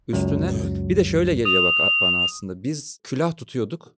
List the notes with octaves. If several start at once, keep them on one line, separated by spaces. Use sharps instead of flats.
C#2 F#2 F#3
D#6 F7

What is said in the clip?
Üstüne Evet. bir de şöyle geliyor bak bana aslında. Biz külah tutuyorduk.